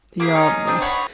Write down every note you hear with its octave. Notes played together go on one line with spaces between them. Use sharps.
A#3 G4 G#4
C#4 D#4 A#4
C4 D4 D#6
C#5 F#5 B5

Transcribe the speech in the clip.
ja